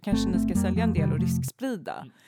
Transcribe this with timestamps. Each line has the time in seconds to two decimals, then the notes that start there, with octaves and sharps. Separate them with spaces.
0.12 G1 A3 C4
0.34 A3 C4
0.55 F2 G3 A#3
0.76 F3 A3
0.97 C3 D#3 G3
1.18 F3 A3